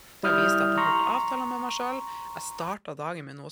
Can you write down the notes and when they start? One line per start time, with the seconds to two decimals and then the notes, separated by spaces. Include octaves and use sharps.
0.23 G3 E4 D#6 F6 G6
0.78 A#5 C6 C#6